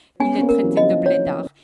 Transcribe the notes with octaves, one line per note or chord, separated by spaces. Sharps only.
B3 C#4 G#5
C#4
A#3 C4
A#4
E3 F#3
F3 D#5
E3 F#3
C#5